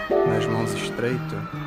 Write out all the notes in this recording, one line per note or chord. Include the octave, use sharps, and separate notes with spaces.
F4 G4 A4 D5 E5 F#5